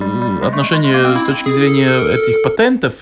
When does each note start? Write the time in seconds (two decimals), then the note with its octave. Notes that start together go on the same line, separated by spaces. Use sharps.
0.01 G3
0.22 G3
0.42 G#3
0.53 A3
0.73 G#3
0.85 G#3
0.94 A#3
1.04 C4
1.16 E4
1.46 G#4
1.66 A4
1.88 A4
1.99 A#4
2.11 A4